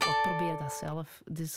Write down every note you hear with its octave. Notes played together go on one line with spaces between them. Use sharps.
A4 D5 A5